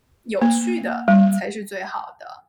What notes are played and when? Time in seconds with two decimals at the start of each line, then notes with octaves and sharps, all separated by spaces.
0.42 A#3
1.08 G3